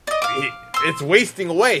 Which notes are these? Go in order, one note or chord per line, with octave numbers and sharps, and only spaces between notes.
D5 D#5
F5 D6
C6 E6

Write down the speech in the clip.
he, it's wasting away.